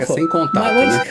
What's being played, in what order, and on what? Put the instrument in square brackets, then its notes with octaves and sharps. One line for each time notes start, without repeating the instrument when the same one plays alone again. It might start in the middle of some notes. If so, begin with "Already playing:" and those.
[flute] E6
[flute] B4 [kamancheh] G5